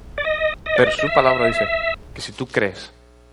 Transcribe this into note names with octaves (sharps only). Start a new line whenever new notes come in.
D5
D#5
D#5
D5
D#5
D#5
E5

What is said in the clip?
Pero su palabra dice que si tú crees